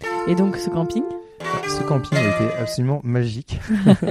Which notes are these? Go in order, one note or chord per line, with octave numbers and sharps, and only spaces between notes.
F4 A4
E2 F#4
D3 G4
E3 D#5 D6